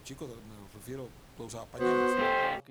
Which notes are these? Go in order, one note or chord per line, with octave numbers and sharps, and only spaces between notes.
B3 F#4 C5
A3 G4 A4